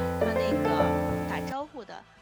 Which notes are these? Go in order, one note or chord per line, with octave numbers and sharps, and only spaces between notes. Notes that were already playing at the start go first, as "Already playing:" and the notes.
Already playing: F2 B4
A3 D5
C5
D3 C5
A4
F2 D5
F2